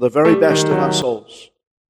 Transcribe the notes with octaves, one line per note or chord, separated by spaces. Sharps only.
A3
G3
D#3
F#3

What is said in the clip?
the very best of our souls.